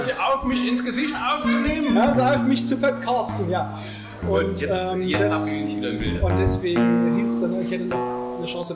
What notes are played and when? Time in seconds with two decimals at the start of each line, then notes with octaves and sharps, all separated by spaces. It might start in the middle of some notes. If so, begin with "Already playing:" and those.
Already playing: D4
0.42 D4
0.52 B3
1.44 A#3
1.67 B3
1.90 A#3
2.07 D3
2.14 B2
2.36 A#2
3.29 G#2
4.22 F2
5.13 G#2
6.06 F2
6.22 F2
6.30 F#2
6.46 A#2
6.53 G#2
6.76 A#2
7.91 B2